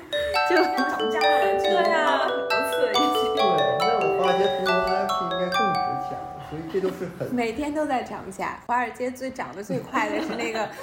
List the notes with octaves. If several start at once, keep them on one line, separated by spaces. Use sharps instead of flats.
D5
F#5 A5 E6 G6
F#5
C#6 G6
A4
D5 G5
G4
D5 F#5
E5
B5 D6
B4
E5 A5 E6 G6
B4
F#5 B5 D6
A4
C#5 E5 G5 C#6
D5
F#5 B5 E6
G4
C#5 G5 B5
C#5
E5 A5 D6 F#6
F#5
C#6 E6
C#5
G5 D6 G6
F#5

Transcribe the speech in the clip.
就应该涨价了，这对啊包了很多次已经。对，那我华尔街铜牛 NFT 应该更值钱了，所以这都是很每天都在涨价？华尔街最涨得最快的是那个